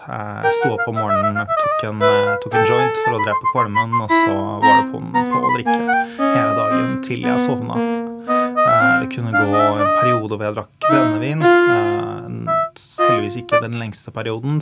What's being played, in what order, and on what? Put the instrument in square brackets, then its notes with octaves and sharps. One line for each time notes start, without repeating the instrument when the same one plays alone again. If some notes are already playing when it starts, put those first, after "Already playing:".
[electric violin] A#4 [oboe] G5
[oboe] F#5
F5
E5
E5
D#5
E5
F5
E5
D#5
D5
D#5
[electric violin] B4 [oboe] E5
[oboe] F5
[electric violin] A4 [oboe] G5
[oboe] G#5
A5
B5
C6
C6
C6
B5
C6
[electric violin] E4 [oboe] B5
[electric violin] C4 [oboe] A#5
[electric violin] B3 [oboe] A#5
[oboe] C6
C6
B5
[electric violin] A#3 [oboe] G#5
[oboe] F#5
G5
[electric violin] C#4 [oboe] D#5
[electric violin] C4
B3
A#3
[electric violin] B3 [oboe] D#5
[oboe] D#5
E5
[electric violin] C4 [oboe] F5
[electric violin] D4 [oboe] F5
[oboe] D#5
E5
D5
D#5
D#5
[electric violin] D#4 [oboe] E5
[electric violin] F4 [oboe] F5
[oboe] E5
[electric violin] F4 [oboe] D#5
[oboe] D5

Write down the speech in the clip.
Jeg sto opp om morgenen, tok en, eh, tok en joint for å drepe kvalmen, og så var det på, på å drikke hele dagen til jeg sovna. Eh, Det kunne gå en periode hvor jeg drakk brennevin. Eh, Heldigvis ikke den lengste perioden.